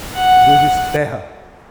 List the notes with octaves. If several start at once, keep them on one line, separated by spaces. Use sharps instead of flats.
F#5